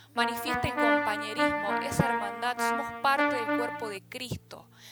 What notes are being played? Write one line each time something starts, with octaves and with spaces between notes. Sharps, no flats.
A#3
B3
D4
D4
A#3
A#3
A#3
D4
D4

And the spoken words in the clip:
manifiesta el compañerismo, esa hermandad, somos parte del cuerpo de Cristo.